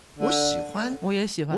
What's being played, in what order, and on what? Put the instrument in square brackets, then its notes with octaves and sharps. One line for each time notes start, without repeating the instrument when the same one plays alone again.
[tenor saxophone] D3